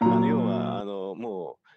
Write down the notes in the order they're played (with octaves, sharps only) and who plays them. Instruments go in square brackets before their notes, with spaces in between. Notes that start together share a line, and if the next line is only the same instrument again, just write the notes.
[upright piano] A#2 F#3 A#5